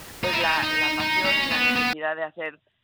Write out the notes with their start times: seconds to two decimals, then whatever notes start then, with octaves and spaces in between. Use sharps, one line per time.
0.24 D#4
0.33 E4
0.41 D#4
0.63 D#4
1.00 D#4
1.25 C#4
1.51 B3
1.76 B3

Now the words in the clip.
pues la, la pasión y la necesidad de hacer